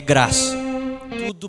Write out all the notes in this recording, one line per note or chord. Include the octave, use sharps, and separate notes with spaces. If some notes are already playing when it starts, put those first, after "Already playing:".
C4
A#3